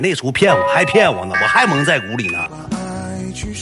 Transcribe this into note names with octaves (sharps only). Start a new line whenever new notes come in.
C#5 G#5 B5 D#6 A#6
E7
E5 G5
D6 G6 G#6 A#6 B6 C#7
A6 F7
D#7